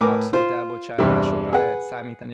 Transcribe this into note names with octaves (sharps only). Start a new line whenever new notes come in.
A2 A#4 B4 G#5 D6
F4 C5
E2 G2 C3
G#4 B4 F#5